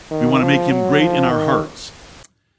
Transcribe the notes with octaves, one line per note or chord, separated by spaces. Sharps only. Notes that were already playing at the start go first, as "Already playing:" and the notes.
D#3
F3
F#3
F3
D#3